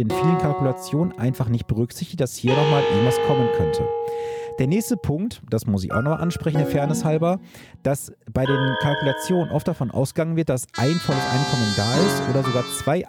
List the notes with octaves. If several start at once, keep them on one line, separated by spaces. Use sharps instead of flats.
F#3
G#4 A#4
F5 D#6 F6
A4
C#4 F4 B4 C#5 F#5 G#5
F3 A#3
D#4 A4 B4 C5 C6 G6 G#6
E4
C2 G4
F#2 C#3
A4 D6